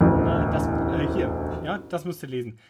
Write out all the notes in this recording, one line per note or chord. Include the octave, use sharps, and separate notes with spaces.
E1 A1 D2